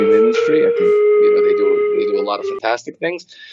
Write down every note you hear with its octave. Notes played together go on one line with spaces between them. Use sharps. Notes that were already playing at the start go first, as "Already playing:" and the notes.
Already playing: A4
A#4
G#4
G4